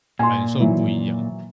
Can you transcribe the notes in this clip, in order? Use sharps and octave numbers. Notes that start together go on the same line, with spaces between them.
A#2 G#5 C6
D#3 E3 F#3